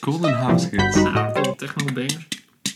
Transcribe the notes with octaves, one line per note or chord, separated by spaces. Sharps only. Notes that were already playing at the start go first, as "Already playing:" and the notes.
D#5 E5
A2 C3 E3 F3 G3
G1 G2 F#4 B5 G6 B6
G1 F#2 G3 D#4 F#4 B5
A2 F#4 D#5
G3 C5 C#5